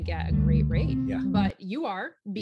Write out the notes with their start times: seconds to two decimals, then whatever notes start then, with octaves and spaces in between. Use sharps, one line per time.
0.02 E2
0.29 C#2 D3 G3 A3
0.71 C2 A#2 D#3
0.89 C4
1.34 A1 F#2 G3